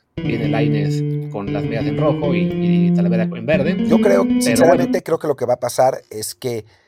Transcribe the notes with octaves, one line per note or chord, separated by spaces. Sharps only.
E3
D3
C#3
D3
D3
C#3
D3
D#3
F3
F3
F#3
G#3
A#3
A3
B3
B3
C4
B3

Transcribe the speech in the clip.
viene Laines con las medias en rojo y, y, Talavera en verde. Yo creo, sinceramente, creo que lo que va a pasar es que